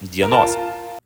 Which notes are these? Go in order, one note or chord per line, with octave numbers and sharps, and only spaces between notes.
A#4
A5
F4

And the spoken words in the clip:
dienos.